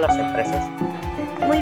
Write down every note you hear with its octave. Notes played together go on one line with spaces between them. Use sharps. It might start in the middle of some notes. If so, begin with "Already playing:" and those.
C#3 F#5
E3
F3
D4
F5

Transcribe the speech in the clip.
las empresas? Muy